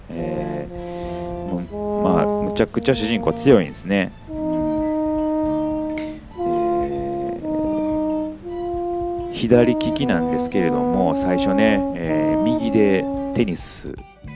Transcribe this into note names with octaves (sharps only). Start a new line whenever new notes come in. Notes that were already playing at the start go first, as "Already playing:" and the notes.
F3
F3
G#3
A#3
D#4
F4
F4
D#4
F4
D#4
B3
B3
C#4
D#4
C#4